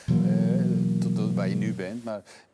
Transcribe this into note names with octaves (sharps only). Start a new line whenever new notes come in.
B2 E3 F#3 A#3